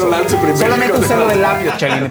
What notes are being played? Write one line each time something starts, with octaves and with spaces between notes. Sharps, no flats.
G3
G#4 A#4
A#2 G4
D#4
C4
G3
G3 E4
D#2 D#4
E4
G3
F4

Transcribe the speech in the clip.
Controlar, suprimir. Solamente usé lo del lapio, Chelini.